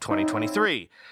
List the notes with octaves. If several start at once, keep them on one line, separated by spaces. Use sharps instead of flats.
F#3 C4 D#4 E4